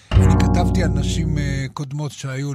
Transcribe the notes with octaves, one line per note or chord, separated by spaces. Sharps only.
A#1 F#2